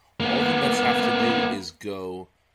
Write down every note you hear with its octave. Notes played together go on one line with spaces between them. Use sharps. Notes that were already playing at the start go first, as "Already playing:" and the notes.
A#3 B3